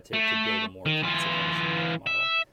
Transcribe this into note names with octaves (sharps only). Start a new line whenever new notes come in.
A3
D#3
E3 F4
E5